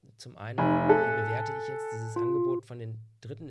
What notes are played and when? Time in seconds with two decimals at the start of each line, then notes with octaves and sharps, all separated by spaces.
0.58 F1 D#4 G#5 B5
0.89 A4 G#5 F#6 B6
2.16 F4